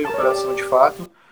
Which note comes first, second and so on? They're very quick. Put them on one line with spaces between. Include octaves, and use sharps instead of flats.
A5 A#4 C#5 D5 G4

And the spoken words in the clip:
em operação de fato.